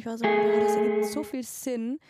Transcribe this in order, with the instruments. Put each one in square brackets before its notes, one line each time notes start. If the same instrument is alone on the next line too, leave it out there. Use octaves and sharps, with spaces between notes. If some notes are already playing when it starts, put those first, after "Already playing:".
[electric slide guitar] A3 G#4